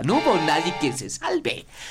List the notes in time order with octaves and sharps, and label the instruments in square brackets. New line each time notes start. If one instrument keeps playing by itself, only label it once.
[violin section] G#4 A4 D5 F5 G5 A#5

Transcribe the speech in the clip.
No hubo nadie que se salve,